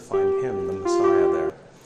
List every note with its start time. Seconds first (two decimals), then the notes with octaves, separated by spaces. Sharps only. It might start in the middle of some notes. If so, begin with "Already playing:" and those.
0.13 G4
0.85 F4
1.04 G4
1.22 G4